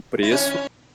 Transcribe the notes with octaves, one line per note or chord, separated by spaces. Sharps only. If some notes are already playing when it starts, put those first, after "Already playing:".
E4
C#4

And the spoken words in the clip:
preço